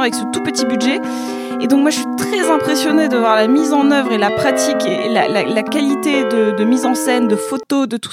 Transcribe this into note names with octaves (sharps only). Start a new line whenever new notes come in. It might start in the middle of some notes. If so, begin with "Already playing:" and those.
Already playing: D#4
B3
G4
B3 C5
D#4
B3
G4
B3
D#4
B3
G4
A4 C5
C4
A3
F#4
A4
C4
A3
F#4
A4 E5
D#5
C4 C5
D#5
A3
F#4
A4
C4
A3
F#4
A4 C5
A4
D#4
D#4
A4
A4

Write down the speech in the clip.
avec ce tout petit budget. Et donc moi, je suis très impressionnée de voir la mise en œuvre et la pratique et, la, la- la qualité de, de mise en scène, de photos, de tout